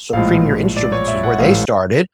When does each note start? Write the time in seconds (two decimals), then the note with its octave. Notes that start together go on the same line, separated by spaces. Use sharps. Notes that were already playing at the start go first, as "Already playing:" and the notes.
0.13 A#1 A2 F3 G#3 F5
0.77 D5
0.92 C#5
1.08 E5
1.23 F#5
1.39 A1 G#2 E3 A3 F5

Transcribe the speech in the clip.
So Premier Instruments was where they started.